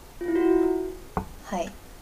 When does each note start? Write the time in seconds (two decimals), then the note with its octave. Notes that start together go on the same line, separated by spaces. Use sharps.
0.21 F4
0.28 E4
0.36 F#4